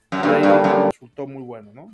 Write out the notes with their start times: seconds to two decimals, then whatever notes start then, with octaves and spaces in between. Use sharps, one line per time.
0.12 F#2
0.23 G2 D3 G3 A#3 D4
0.43 G2
0.64 F#2